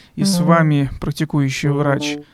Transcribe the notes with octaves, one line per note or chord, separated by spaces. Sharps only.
G3
F3
F3
C#3
D3
D3